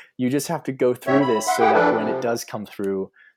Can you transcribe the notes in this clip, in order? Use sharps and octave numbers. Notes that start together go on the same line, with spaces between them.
G#2 C4 C#5 E5
B5
E5 F#5 C6
E4 G4 G#4 F#5 G5
E3 F3 D4 A4 B4
C3 F3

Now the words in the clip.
you just have to go through this so that when it does come through